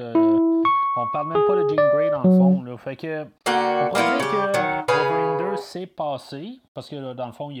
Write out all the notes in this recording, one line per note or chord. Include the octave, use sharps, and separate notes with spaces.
E4
C#6
G#4
D5
F#3
D3 A#3 F#4 G5
A#3 B3 E4 F4
C#3 G4
D#3 F#3
C#3 G#4 B4 F5